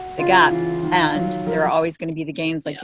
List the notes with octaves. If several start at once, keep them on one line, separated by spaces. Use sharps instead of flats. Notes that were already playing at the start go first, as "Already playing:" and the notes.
Already playing: F#4
C#3 F4
E3
D#3
F#3
F3 A#4